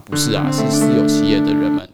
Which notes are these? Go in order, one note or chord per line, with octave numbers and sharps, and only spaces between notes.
D3
D3
C4
A3
D4
A3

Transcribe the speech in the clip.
不是啊，是私有企业的人们。